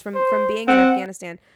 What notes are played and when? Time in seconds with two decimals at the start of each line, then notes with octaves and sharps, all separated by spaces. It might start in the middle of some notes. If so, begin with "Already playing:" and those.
0.15 C5
0.68 C4 F#5